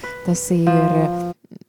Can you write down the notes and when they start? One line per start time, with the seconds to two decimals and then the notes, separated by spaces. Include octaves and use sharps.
0.03 B4
0.66 F3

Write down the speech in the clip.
tas ir